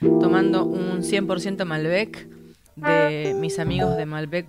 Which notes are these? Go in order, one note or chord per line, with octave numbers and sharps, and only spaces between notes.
E3 A#3 E4 F4 G4 A#4
D4
G4
C2 C#3
A4 E5 F#5